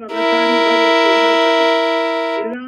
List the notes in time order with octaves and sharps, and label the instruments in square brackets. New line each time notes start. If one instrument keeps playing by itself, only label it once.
[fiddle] E4 A#4